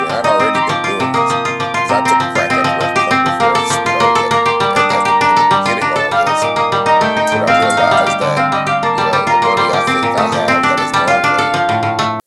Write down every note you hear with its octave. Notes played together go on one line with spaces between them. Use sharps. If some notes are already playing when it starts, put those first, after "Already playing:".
Already playing: C4 G4
F3
D#4 D#6
C4
G4 A#5
C6
F3 D6
F4
C3
A#3 D#6
F3
F4
F3 D6
F4 C6
C3 A#5
C4 A#5
F3
F4 G5
C4 D#5
F3
F3
G4
C4
F3
A#3 F5
A4 D6
F3 D6
F4 C6
A#3
A4
A#3 A#5
G4 C6
G3 D6
D4 D#6
A#3 D6
G4 A#5
D4 A#5
A4
G3
F4 C6
D4 A#5
A4 A5
G3 F5
D#4 D#5
A#2 D6
A#3 D#6
G3
D#4 A#5
A3 G5
D#4
A2
C4 F5
A3
D#4
G3
G4
D3
C4 F5
G3 D#5
G4 F5
A#3 A5
G3
G3
F4 A#5
A#3 C6
G3 C6
F3 D6
C4
A#2
A3 D#6
F3 D6
C4 C6
D4
A4 A5
G3 A5
F4 F5
D4
A4
F3
A2
A2
A3